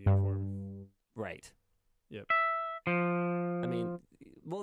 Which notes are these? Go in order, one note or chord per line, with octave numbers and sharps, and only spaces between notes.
G2
E5
F3